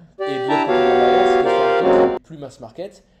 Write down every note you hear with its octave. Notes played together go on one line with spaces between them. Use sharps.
G4 D5
D4 E4 E5 G5 A5 A#5
B3 F#4 G4 C#5 F5
F4 G4 A#4 C5 D5 F5
F#3 G#3 A#3 C4 C#4 F#4